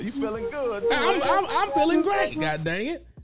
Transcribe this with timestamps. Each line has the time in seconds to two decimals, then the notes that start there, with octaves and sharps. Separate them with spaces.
0.14 C#4
0.36 G4 A#4
0.58 C#4
0.80 G4 A#4
1.02 A#4
1.23 C#5 G#5
1.46 A#4
1.67 C#5 G#5
1.89 D#4
2.11 G#4 C5 D#5
2.34 D#4